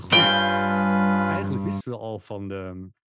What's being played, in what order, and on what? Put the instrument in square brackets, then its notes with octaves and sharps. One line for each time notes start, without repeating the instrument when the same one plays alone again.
[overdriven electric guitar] G2 [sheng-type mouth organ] C#4 F4 B4 [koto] G5